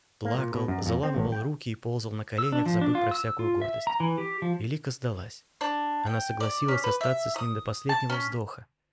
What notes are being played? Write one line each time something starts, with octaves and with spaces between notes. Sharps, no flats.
A#3
A#2
B2
F#2
F2
C4
A1
G5
E6
D4
F3
D4
F4
E6
F4
E5
A#5
E3
G4
F3
D4
G5
D5
C#4
B4
E5
D#6
A5
C#4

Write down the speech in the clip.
плакал, заламывал руки и ползал на коленях, забыв про всякую гордость. Илика сдалась. Она согласилась остаться с ним до последнего вздоха,